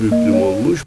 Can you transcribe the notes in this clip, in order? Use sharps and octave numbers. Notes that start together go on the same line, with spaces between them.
A#3 D#5
C#5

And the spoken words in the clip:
büklüm olmuş